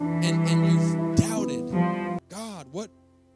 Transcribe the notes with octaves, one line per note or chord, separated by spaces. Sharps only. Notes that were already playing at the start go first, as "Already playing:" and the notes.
Already playing: E3 D4
G3
G3
E4
B3
F3 G3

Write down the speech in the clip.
and, and you've doubted God, what